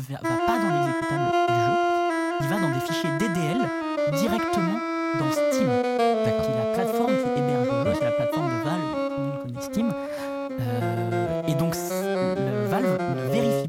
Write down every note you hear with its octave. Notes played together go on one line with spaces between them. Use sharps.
E4
F4
E4
F4
E4
E4
F4
F4
F4
E4
F4
E4
E4
F4
E4
E4
E4
F4
F4
E4
D#4
D4
C#4
F4
E4
F4
E4
D#4
E4
D#4
D4
C4
B3
B3
A#3
A3
A#3
A3
A#3
C4
B3
C4
C#4
D4
D#4
D4
D#4
F4
E4
D#4
C#4
C#4
C#4
C4
C#4
D4
C#4
C4
B3
F3
F3
F3
E3
E3
F3
F#3
G3
F#3
G3
G#3
G3
F#3
F3
C3
C#3